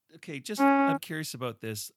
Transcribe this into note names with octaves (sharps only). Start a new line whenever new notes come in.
C#4